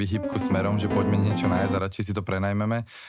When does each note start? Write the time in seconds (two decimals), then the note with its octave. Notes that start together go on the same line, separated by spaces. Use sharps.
0.14 D4
0.23 C#4
0.32 C4
0.41 B3
0.50 F3 A#3
0.70 G#2
0.82 C4
0.90 G#2 A3 B3
1.10 F3
1.30 F3 C4
1.43 B3
1.51 A#2
1.56 A#3 C4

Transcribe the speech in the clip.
vyhybku smerom, že poďme niečo nájsť a radšej si to prenajmeme